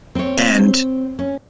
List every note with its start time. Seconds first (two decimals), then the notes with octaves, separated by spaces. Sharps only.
0.15 C4 C#5
1.19 C#4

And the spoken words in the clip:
and